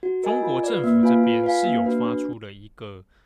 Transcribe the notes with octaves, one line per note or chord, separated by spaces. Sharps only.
F#4
A#4 D#5 G#5
F4
B4 D5
A#3
F4 B4 F5 G#5
F4
B4 F5 G#5
A#3
D4 F#4 B4
D4